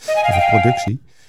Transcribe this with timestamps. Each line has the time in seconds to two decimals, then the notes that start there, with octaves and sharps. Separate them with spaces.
0.08 D#5
0.16 G#5
0.24 F5
0.32 G5
0.40 F5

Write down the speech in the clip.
of van productie.